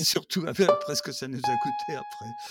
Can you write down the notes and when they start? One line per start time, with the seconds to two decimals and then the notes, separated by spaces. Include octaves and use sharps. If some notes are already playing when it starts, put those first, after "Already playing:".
0.69 D5
1.44 G#5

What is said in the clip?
Surtout après ce que ça nous a coûté après.